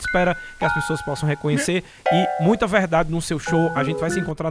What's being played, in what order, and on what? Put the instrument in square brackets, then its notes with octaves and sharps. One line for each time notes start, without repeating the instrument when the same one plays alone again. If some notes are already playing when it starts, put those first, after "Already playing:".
[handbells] F#6 C7
G#5 A#5 F6 F#6
C5 D5 E5 F#5 G5
[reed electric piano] C2 E3 B4 G#5 F#6
C3 C4 C5 E6
G#4 B4
G3 F4 F#6 A6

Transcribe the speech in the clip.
espera que as pessoas possam reconhecer e muita verdade no seu show. A gente vai se encontrar